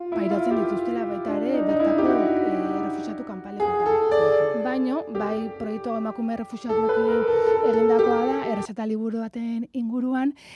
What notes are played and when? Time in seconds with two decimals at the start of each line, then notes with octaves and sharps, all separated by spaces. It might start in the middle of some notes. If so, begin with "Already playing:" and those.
Already playing: F4
0.12 E4
0.30 F4
0.51 G4
1.27 D4
1.54 D#4
1.69 D#4
1.79 E4
1.98 G4
2.06 F#4
3.60 G#4
3.86 A4
4.11 D5
5.15 G4
6.69 A4
6.89 B4
7.08 A#4
7.28 A4
7.47 A4
7.73 A4
7.99 G4